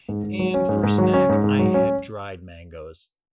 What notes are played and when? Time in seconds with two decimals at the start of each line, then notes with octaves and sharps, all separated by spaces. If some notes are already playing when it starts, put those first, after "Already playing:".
0.09 G#2
0.23 G#2
0.39 F#3
0.54 C#4
0.69 G#2
0.83 G#2
0.98 F#3
1.13 C#4
1.29 G#2
1.44 G#2
1.59 F#3
1.74 C#4